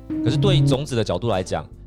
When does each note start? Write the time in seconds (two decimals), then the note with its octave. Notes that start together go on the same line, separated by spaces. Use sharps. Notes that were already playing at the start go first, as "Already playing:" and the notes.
0.10 D#4
0.28 C#3
0.46 C#3